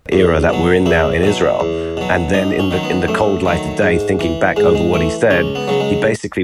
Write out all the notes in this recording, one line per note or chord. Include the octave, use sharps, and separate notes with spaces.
E2
B2 F#3
E2 E4
B2 F#3
E2
B2 F#3
F#2 D#4
C#4
D#3 F#3
B3
F#2 A3
D#3 F#3
G#2
E3
G#2 G#3
G#3
E3 A3
C#2 C#4
B3
C#3 F#3
G#3